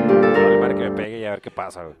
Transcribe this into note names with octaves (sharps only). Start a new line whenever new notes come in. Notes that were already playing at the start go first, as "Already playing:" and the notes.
Already playing: D2 A#2 A#3 D4 F4
G2 G4
A4
G2 A#4